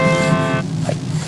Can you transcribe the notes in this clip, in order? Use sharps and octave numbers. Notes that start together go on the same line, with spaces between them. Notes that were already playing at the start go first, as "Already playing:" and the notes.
Already playing: C3 F3 A3 C5
C5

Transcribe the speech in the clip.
はい